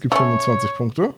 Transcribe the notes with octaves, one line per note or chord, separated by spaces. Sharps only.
A3 C#4 C#5